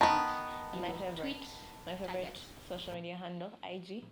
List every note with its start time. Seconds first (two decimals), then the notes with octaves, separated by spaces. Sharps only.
0.01 D#3 B3 A5 A#5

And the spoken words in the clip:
and and you my favorite, tweet, my favorite us. social media handle, IG.